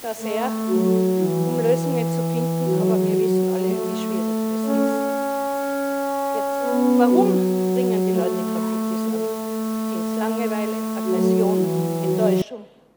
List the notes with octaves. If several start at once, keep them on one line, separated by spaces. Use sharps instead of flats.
A3
F#3
E3
F#3
F#3
A3
C#4
B3
F#3
A3
A3
F#3
E3
F#3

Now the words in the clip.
da sehr, um Lösungen zu finden, aber wir wissen alle, wie schwierig das ist. Jetzt, warum bringen die Leute Graffitis an? Sind es Langeweile, Aggression, Enttäuschung,